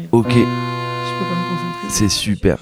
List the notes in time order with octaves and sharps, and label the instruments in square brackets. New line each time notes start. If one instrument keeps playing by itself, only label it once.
[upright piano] B2 [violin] F4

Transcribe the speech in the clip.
il- Ok, Je peux pas me concentrer. c'est super.